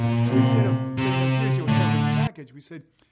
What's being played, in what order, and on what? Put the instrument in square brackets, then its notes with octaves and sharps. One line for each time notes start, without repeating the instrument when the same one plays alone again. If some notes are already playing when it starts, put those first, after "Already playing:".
Already playing: [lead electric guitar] A#2
[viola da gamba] C3
[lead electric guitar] C3
[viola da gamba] A2 A3 [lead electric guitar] D3